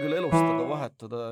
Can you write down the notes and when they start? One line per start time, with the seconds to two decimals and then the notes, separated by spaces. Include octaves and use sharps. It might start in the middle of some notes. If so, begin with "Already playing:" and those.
Already playing: C#5
0.32 E3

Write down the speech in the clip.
küll elust, aga vahetada